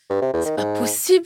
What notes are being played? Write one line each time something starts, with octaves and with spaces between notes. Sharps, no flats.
G2
C3
E2
D#3
G#2